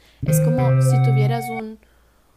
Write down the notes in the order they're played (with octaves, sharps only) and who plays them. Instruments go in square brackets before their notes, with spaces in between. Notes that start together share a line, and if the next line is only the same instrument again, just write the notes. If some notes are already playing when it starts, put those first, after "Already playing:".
[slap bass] C#3
[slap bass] D#3 [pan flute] C5
[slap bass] C3
[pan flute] F#5